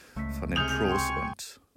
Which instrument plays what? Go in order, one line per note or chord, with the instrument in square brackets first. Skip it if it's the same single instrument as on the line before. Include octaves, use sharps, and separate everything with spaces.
[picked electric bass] C#2 [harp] A3 B6
[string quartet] C3 G#4 [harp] D#6 F6 C#7 [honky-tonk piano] G6 F7
[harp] G5 C6 [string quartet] G#5 C#6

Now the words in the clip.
von den Pros und,